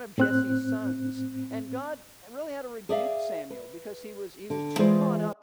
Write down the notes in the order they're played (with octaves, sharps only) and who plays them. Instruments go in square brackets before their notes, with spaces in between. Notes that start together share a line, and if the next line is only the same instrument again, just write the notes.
[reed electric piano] A2 C4 F#6
[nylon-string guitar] G#4 D5 E5 F5
B4
D3
E3 G#3 F4 G#4 C5 D5